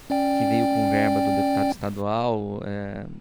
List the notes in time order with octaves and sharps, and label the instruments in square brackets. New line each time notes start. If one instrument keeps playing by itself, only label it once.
[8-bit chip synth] C#4 D5 G5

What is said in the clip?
que veio com verba do deputado estadual, é,